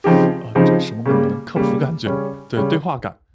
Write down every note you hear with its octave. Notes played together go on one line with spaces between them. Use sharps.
C#3 F3 C4 D#4 G4
C#3 F3 C4 D#4 G4
C#3 G3 A#3
C#3 G3 A#3
C#3 G3 C#4
C#3 G3 C#4